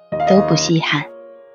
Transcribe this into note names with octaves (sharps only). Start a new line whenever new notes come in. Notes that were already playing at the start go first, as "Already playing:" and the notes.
D#2 D#5
F5
D#5
D#2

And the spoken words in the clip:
都不稀罕，